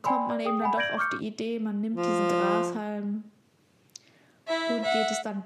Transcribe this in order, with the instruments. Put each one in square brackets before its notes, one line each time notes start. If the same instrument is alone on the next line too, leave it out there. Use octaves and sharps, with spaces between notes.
[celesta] D5 G5 G#5 B5 C6
D5
G#4 G5 D#6
F#5 G#5 B5
D5 G6 G#6 A#6 D7 F#7
C#6 D6 F6 G6 C#7
[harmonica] F3
[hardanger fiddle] E4 E5
E5 F#5